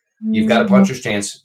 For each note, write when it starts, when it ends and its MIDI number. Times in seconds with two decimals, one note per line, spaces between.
0.22 0.64 57
0.67 0.82 55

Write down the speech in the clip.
You've got a puncher's chance.